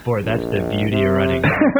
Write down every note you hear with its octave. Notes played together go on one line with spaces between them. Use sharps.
A#1
C3